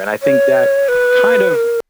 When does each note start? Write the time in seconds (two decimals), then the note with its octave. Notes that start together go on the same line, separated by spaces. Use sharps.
0.22 C#5
0.88 B4
1.55 A#4